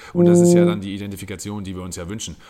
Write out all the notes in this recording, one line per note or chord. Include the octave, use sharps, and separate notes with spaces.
F3